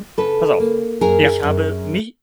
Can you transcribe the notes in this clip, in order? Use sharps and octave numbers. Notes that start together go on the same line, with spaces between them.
C#3 A4 B4
A#3
F#2 G#4 A#4
F#2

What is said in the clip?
Pass auf. Ja. Ich habe mich,